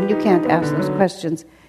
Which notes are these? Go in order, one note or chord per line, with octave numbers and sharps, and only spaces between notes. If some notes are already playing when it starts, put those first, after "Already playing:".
Already playing: F3 G4 B4
D#4
D#4
B3
D3
F#3